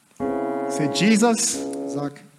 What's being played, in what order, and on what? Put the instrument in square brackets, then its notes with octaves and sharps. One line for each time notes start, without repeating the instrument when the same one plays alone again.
[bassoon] C#3 [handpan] B3 C4 E4
[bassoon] C#2 [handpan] C#4